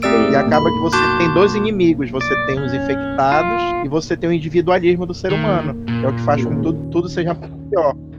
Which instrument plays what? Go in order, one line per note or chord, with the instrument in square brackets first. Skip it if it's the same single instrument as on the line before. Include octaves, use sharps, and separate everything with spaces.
[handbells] A3 C4 G4 D5 E6 D7
B5
F#4 A5 C6 D6 F#6 G6
[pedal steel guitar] D5
C#4
F4
[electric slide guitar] D#3
A#2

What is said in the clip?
Sim. E acaba que você tem dois inimigos: você tem os infectados e você tem o individualismo do ser humano, que é o que faz com que tudo, tudo seja pior.